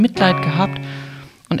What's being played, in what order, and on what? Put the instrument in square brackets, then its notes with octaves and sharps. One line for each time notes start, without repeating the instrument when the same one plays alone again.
[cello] C#3 [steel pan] F#4 D#5